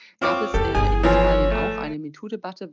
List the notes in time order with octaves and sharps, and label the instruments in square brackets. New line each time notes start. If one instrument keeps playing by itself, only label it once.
[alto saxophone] C4 [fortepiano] F4 C#5 D6
[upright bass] F1 F4 [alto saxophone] G4 [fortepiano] A4
[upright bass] G1 [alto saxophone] G#4 [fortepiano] G#5
[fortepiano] E3 F3 G#4 [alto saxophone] C#5
[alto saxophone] A3